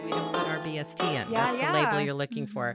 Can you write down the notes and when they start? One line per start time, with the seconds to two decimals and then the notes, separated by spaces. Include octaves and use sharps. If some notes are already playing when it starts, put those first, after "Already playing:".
Already playing: E3 A3 D#4
0.12 F#4 G#4
0.34 F4 G4
1.00 F#4 G#4
1.36 F#4
1.44 F4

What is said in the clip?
We don't put RBST in. Yeah, That's yeah. the label you're looking for.